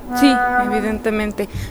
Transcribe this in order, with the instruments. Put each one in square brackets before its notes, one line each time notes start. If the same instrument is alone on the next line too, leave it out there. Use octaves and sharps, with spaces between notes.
[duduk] B3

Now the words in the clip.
Sí, evidentemente.